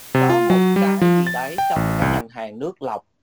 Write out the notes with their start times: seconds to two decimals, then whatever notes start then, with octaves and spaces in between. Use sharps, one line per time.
0.15 C3
0.29 F4
0.50 F#3
0.76 G3
1.01 F3
1.27 A6
1.58 G5
1.76 A1
2.02 C2